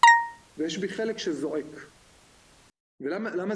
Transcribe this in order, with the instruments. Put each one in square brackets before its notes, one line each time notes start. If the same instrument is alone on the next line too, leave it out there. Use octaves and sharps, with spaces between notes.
[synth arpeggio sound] A#5 A#6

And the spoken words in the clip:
ויש בי חלק שזועק. ולמה